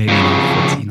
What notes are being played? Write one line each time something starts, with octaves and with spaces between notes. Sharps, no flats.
F2 C#3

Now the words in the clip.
irgendwie nachvollziehen.